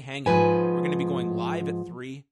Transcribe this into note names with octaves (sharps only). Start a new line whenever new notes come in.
G#2 F3 B4 G#5